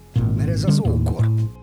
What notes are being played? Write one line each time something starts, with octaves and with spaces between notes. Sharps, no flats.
G#1 A#2
D3 G3 C#4
D#2 A2
A2